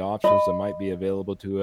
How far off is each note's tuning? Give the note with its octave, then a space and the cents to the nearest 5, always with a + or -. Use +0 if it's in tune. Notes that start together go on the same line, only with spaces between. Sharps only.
D#5 -25 B5 +10